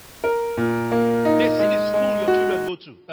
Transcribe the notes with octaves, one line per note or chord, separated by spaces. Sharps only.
A#4
A#2
A#3
D#4
G#3
G#3
F#4